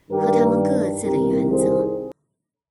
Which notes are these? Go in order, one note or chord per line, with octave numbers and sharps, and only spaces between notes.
G2 D#3 G4 A#4
C2 C3 D#3 G4 A#4
G#4 C5